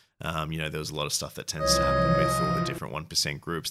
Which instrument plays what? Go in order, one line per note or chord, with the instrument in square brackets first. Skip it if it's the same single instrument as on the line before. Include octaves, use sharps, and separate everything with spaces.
[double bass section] C2 [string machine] E3 F3 [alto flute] C#5 [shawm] D#5